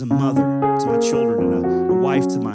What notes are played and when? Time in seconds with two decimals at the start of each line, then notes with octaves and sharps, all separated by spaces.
0.11 C#3
0.36 C#4
0.62 G#4
0.87 A#3
1.13 A#3
1.38 F2
1.64 F#4
1.89 F#3
2.15 C#4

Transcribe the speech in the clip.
a mother to my children and a, a wife to my